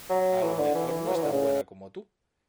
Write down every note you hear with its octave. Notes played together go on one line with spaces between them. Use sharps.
F#3
E3
D3
E3
E3
F#3
E3
D3
C#3